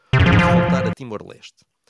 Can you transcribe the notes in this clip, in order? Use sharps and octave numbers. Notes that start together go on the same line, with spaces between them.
C3
F#2
F3
G#2
F3